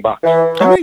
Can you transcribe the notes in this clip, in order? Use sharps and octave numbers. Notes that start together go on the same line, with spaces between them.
E3
F#3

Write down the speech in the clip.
bucks. How many